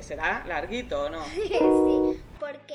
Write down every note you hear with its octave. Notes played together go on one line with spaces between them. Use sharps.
D#4 F#4 A#4 B4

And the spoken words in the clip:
será larguito, ¿o ¿no? sí, porque